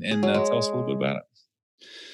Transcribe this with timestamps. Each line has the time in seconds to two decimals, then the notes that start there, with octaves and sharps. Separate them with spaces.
0.11 G#4
0.23 F#3
0.34 G#3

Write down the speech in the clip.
And uh, tell us a little bit about it.